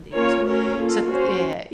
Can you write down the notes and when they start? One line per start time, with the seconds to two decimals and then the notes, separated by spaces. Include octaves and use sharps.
0.14 A#3 C#4 F4 A#4 C#5
0.46 A3 C#4 F#4 A#4 C#5
0.79 A#3 F4 A4
1.11 C#4 F#4 C5